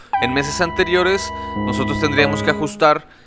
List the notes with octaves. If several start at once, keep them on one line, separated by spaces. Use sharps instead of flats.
C#2 F#2 G5 B5
G#2
G#3 C#5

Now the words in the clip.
en meses anteriores, nosotros tendríamos que ajustar